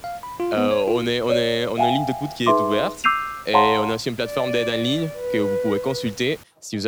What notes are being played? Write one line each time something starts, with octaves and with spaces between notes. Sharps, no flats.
F5
B5
F4
B3
C#5
F4
C#5 D5
E5 F5 G5 G#5
D#4 G#4 B4 E5 C6 D6
D6 E6 G6 C7 D#7 F7
C#5 F5 F#5 A5 A#5 C6
D5
B4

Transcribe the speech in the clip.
Euh, on, a une ligne d'écoute qui est ouverte et on a aussi une plateforme d'aide en ligne que vous pouvez consulter si vous